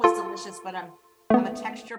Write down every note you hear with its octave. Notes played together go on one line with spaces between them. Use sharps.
F4 A4
A3 B3